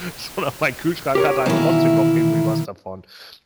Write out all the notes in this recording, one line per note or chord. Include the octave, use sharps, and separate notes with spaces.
G4 A#4 C#5
B2 D#3 E3 A#3 E4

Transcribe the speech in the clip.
sondern mein Kühlschrank hat halt trotzdem noch irgendwie was davon.